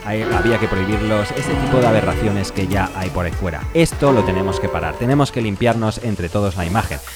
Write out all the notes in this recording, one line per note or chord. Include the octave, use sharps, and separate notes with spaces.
E3 F4 F#4
B3 B5 D6
G1 G#2 C#3
D3 F#3 A#4
C#3
F#3 G3 C5 A#5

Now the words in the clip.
había que prohibirlos, ese tipo de aberraciones que ya hay por ahí fuera. Esto lo tenemos que parar, tenemos que limpiarnos entre todos la imagen.